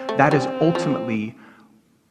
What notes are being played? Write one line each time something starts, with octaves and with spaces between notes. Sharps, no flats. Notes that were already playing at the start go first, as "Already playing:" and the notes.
Already playing: C4
A3
G3
F3